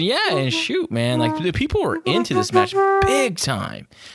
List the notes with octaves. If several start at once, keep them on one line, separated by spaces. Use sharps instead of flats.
G4
F#4
E4
D#4
E4
F#4
F4
F#4
F#4
G4